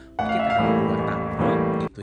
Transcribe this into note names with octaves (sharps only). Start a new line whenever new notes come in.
A1 F#5
F5
E5
F5
A2 E3 G3 A#3
A1
A2 E3 G3 A#3